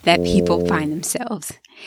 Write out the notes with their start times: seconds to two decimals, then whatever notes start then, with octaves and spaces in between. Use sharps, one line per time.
0.12 F2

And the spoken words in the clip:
that people find themselves.